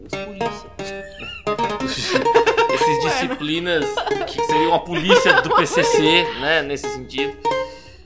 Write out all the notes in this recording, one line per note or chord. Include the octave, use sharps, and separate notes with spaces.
G3
A#3
G#3
G3
G#3
A#3
G3
G#3
C4
C4
A#4
A#4
C5
A#4
C5
A#4
G#4
G#4
G4
A#4
A#4
C5
A#4
G#4
A#4
G#4
G#4
A#4
C5